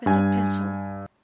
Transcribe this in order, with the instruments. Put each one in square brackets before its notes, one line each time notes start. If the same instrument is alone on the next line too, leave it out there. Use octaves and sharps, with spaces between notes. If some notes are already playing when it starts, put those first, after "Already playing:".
[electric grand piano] G2 G#5